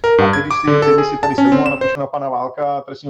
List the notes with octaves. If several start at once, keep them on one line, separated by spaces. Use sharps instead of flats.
A#4
G2
G#6
D6
D3
A4
G#4
A5
C#4
C4
E7
C5